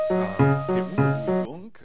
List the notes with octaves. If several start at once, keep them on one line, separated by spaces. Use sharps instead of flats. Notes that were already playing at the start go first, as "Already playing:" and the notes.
Already playing: D#5
F#3
C#3
F#3
C#3
F#3